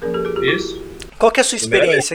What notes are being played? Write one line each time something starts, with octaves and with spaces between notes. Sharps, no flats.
F3 A#3 C#4 G#4 A#4
G4 A4
F#4 G#4
F4 G4
E4 F#4